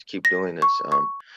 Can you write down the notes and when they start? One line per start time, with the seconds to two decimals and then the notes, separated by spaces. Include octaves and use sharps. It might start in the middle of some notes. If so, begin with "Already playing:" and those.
0.25 A#6
0.62 C#6
0.92 C#6